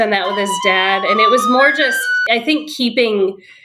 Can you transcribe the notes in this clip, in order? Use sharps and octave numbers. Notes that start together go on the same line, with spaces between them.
C6
B5
B5
C6
C#6
D#6
D6
D#6
G#6
G6
F#6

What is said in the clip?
on that with his dad, and it was more just I think keeping